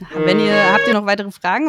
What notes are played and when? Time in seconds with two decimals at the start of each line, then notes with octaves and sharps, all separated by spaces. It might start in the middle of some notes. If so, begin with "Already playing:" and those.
0.12 D#3
0.53 C#5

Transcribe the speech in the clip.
Wenn ihr, habt ihr noch weitere Fragen?